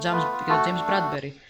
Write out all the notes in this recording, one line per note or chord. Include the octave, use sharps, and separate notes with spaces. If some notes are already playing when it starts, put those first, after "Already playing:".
Already playing: A3
B3 F4 B4
F4
A3 F#4 A4
D4
F#4